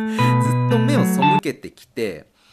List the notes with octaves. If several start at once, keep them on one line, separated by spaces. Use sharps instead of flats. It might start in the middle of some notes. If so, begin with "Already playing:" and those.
Already playing: A3
B2 B4
B2
A3
F#3
D3 A5